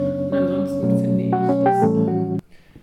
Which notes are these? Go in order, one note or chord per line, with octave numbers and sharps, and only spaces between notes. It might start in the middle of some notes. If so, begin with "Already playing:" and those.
Already playing: F#2 C#3 F#3 B3 C#4 D4 C#5
C#4 C#5
B2 F#3 A3 C#4
F#4 F#5
C#4 C#5
G4 G5
A2 E3 G3 A3 C#4 A4
F#4